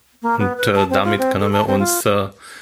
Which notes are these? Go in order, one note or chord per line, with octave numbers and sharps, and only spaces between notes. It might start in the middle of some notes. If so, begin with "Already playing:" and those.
A#3
B3
B4
A5
C4
F4
C4
A4
A5
C4
F4